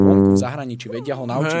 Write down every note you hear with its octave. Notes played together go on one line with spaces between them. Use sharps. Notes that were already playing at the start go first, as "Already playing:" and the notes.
Already playing: G2